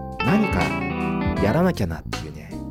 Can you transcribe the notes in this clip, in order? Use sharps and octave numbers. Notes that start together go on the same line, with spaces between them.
A4
C#3 G3 C#4 G4
A4
F#4
E4
F#4
E3 G3 B3
D4
E4
D4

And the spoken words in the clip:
何かやらなきゃなっていうね、